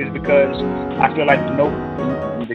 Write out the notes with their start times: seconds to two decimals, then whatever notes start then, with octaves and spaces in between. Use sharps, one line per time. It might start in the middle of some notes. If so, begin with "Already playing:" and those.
Already playing: G#2 E3
0.25 F#2 C#3 F#3 B3 C#5
0.59 F#2 C#3 F#3 B3
0.94 F#2 D#3 A#3
1.28 F#2 D#3 A#3 D#5
1.63 F#2 D#3 G#3 B3
1.98 F#2 D#3 G#3 B3 C#5
2.09 D#5
2.22 C#5